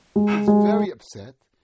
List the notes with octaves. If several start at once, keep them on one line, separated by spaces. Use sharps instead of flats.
G#3
G#3